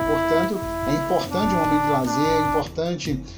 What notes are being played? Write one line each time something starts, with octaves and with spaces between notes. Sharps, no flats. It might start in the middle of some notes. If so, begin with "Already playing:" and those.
Already playing: E4
E4
D4
D4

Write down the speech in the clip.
Portanto, é importante um momento de lazer, é importante